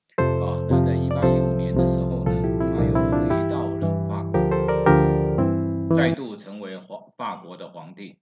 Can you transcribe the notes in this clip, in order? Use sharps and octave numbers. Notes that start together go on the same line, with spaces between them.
F2 C3 F3 A4 C5
F2 C3 F3
D5
C2 C3 F3 A4 C5
C2 C3 F3
C2 A#2 F3 F4 A4
E4 G4
C4 E4
C2 A#2 F3 A#3 D4
C4 E4
D4 F4
G2 E3 E4 G4
G2 E3
D2 D3 F3 G4 A#4
A4 C5
A#4 D5
D2 D3 F3 G4 A#4
G2 E3 C4 E4
E3